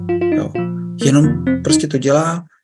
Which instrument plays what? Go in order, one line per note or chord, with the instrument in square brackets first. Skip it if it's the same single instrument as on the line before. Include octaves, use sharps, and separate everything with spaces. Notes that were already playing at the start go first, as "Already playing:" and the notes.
Already playing: [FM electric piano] G2 F3
F4
F4
D#4
A#2 F4
F3
A#3
F2 C3 F3 A#3
C4
D#4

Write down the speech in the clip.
Jo. Jenom prostě to dělá